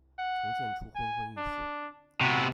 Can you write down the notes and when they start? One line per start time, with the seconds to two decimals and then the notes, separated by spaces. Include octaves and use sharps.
0.19 F#5
0.95 G#5
1.37 D4
2.21 C3 B3 F#4